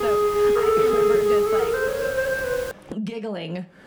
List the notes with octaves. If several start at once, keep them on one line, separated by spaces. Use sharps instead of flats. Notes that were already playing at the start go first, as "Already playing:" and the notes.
Already playing: G#4
G#4
A#4
A4
G#4
G#4
A4
A#4
C5
C#5
C5
C5
C#5
C5
B4